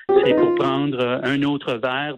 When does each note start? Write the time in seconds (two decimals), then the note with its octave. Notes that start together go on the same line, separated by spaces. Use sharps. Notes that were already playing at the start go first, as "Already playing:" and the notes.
0.09 G4
0.16 G#4
0.23 B4
0.30 D#4
0.37 F4